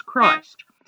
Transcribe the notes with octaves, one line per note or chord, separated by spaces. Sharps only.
D#4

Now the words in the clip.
Christ.